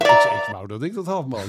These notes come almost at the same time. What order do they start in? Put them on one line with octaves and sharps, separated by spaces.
E5 D5 A#5